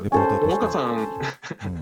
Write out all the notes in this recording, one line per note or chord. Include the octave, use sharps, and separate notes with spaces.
C#4 A4 C5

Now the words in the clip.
レポーターでとして。岡さん。うん。